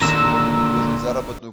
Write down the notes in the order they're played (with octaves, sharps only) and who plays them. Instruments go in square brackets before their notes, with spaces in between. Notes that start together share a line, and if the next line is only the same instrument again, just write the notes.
[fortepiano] D#2 [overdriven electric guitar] A#2 D3 [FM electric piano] A#5 E6